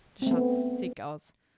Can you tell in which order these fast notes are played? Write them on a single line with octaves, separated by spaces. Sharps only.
C4 A3 B3